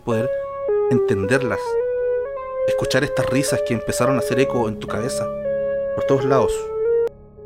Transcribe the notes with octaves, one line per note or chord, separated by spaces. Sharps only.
C#5
G#4
G4
B4
B4
A#4
B4
C#5
C5
C#5
C5
D5
D5
C#5
D5
C#5
C#5
G#4
A4
A#4